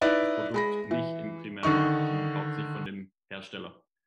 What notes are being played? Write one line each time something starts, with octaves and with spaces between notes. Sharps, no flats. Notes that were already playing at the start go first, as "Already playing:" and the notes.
D#4 E4 B4 D5 D#5
G#3 B5 A#6
E3
D3 D#3 D#4 C#6